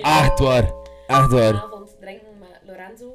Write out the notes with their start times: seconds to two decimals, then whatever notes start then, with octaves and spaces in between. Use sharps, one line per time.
0.12 C#5 A5 C6
1.13 D6